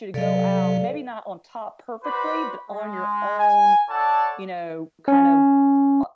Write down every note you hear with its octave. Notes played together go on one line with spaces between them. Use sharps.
C3 F#3 A4 D5 F5
F#4 B4 C5 D5 B5
G#3
G#5
E4 A4 C#5 D5 F#5 A5
C#4